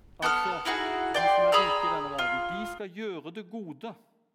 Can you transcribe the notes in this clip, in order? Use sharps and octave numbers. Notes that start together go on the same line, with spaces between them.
B3 A4 D6 F6
D#4 E4 F#4 G#4
D5 G5 C6
G#4 A#5 B5 E6
F4